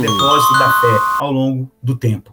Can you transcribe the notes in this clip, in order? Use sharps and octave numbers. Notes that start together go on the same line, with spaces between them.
C#6
D#6
C6
C6
F#6